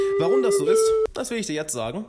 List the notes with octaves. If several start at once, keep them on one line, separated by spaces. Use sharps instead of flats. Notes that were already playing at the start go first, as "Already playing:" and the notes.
Already playing: G4
A4